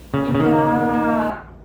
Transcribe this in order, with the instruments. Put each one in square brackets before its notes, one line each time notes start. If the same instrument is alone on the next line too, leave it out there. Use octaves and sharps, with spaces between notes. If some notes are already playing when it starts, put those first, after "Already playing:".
[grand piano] A#2 [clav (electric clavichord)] C#3
[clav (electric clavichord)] C#3
[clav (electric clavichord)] D#3 [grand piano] A#3 D#4
[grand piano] A#2
A#3 D#4